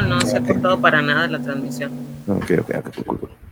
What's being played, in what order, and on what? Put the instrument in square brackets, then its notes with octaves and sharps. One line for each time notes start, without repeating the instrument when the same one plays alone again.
[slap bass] A#2 D3 B3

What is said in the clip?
No se ha cortado para nada la transmisión. Ok, ok, ok, cool,